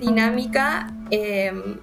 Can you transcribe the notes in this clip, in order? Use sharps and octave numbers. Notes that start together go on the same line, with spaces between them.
A3